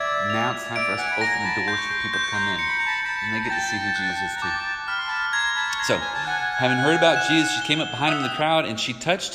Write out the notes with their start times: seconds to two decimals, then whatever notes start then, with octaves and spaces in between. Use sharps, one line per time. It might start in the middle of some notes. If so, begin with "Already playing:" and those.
Already playing: D5 E5 G#6
0.30 F7
0.76 D5 E5 D7
0.98 F#5 G#5
1.12 B5
1.21 G#5 A#5 A#6
1.39 A#5
1.44 A5 B5
1.67 C6 G6
1.77 C#6
1.89 C6
1.99 C#6
2.11 C6 G6
2.22 C#6
2.32 A#5 C6
2.59 C6 C#7
2.68 B5
2.78 A#5
2.86 A5 B5
3.04 A5 B5 C#7
3.44 A#5
3.50 G5 A5 A6
3.96 F#6
4.36 A#5
4.41 G5 A5 D6
4.88 B5 F6
4.98 C6
5.08 A5 B5
5.33 A#5 C6 G#6
5.55 A5 B5
5.69 C#6
5.79 A#5 C6 G#6
6.01 G#5
6.15 A5
6.25 F#5 G#5 F#6
6.70 F#6
7.16 E7
7.62 G7
8.07 E5 F#5 D#6
8.22 G5